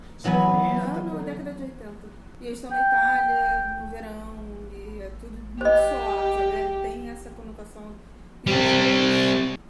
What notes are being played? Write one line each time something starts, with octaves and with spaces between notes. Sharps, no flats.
E3 F#3 B3 B4 G#5
G5
G4 C5 D#5
G3 C4